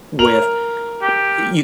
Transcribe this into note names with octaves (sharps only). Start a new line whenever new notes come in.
A#4 F7 F#7
G4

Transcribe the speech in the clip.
with you